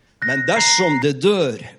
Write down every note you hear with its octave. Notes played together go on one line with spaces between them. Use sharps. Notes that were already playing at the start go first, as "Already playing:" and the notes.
F#6 A#6
A#5 C7